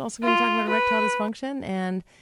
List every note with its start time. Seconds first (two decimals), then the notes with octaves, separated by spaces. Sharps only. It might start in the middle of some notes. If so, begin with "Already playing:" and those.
0.23 F4
0.69 B4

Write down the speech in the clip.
Also, going to be talking about erectile dysfunction and